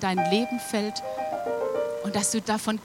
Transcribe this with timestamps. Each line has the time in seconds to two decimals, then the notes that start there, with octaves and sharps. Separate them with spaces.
0.17 D#5 G5
1.03 C5 D#5
1.17 D#5 G5
1.31 D5 F5
1.46 A#4 D5
1.60 A4 C5
1.74 A#4 D5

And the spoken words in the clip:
dein Leben fällt und dass du davon